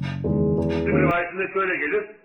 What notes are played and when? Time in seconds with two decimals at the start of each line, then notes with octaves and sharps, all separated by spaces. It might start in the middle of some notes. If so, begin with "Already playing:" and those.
Already playing: F#1
0.24 E2 D#3 G#3
0.58 E2
0.91 D#3 A#3 C#4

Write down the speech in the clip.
Müslim rivayetinde şöyle gelir.